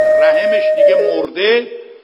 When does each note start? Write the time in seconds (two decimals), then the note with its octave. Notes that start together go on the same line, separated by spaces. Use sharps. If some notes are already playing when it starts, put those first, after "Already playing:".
Already playing: D#5
0.35 D#5
0.78 D5
0.88 C#5
0.99 G#4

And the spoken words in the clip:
رحمش دیگه مرده